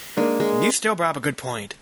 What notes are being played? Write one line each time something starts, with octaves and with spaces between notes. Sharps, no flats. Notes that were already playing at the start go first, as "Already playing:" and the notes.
G#3 A#3 D4
G#3